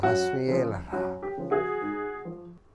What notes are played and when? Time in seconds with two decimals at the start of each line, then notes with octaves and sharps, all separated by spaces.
0.03 F#2 F#4
0.48 C#3 F3
0.92 F#2 F#4
1.23 G4
1.37 C#3 F3
1.51 F#4 G#4
1.82 G#2
2.25 F3